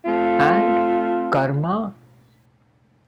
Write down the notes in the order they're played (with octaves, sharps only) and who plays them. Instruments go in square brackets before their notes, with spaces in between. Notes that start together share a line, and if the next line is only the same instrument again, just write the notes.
[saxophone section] A3 C4 F4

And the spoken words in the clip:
and karma